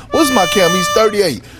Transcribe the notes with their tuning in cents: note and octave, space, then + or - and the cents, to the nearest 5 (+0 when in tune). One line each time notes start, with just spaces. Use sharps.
D5 +10